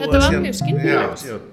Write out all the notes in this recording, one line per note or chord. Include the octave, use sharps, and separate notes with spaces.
B1 E2 C#4 C#5
G3
C3 D#3 F5
E4 F4 G4 A4
A#4 D5